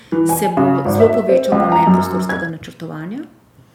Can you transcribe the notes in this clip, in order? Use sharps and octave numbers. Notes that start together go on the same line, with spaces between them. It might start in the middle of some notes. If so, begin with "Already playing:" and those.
E3
G#5
C#3
G#1
E5
C4
C#2
A#5
F#2
G#6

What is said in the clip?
se bo zelo povečal pomen prostorskega načrtovanja.